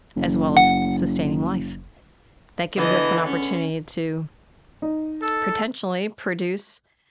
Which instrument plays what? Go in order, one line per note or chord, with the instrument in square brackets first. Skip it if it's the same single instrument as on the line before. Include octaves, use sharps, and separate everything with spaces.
[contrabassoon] F#1
[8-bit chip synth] F#5
[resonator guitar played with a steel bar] D3 G#3 B3 [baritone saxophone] E3 [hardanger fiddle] D#5
[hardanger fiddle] C#4
[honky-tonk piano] D#4
[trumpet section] A4